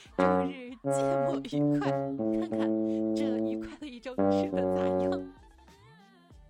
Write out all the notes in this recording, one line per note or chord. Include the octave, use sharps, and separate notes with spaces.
F#2
C#3
D3
C#3
A2
A2
G2
F#2